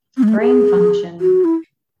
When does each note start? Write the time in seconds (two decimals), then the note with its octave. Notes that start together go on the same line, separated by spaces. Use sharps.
0.17 C4
0.23 G#3
0.28 A3
0.41 G#4
1.20 F#4
1.44 E4